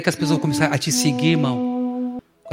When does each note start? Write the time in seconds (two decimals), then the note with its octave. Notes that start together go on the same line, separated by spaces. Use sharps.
0.18 D4
0.34 C4
0.41 D4
0.88 B3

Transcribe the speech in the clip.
que as pessoas vão começar a te seguir, irmão? Quando